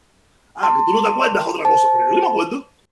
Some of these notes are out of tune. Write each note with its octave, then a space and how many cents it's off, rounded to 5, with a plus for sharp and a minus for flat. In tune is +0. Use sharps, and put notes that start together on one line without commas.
A5 +30 C6 +0
C5 +0 A5 -20